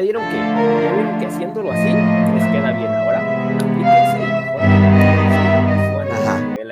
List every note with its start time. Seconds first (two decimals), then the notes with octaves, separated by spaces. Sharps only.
0.17 D3 F3 A3 D4 F4 A4
0.55 A#4
1.65 A2 F3 A#3 D#5
2.38 E5
2.74 E5
3.11 C3 E3 G#3 B3
3.85 F5
4.21 E5
4.58 G2 D#3 G3 B3 E5
4.94 D#5
5.31 E5
5.68 D#5
6.04 D#3 G#3 B3 C#5